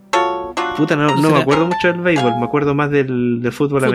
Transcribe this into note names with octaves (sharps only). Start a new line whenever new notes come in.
F4 F#4 A4 C#5
F#3 D4 F4 F#4
A#5
C4 C#4 A#4
A5
G#4 F5 G#5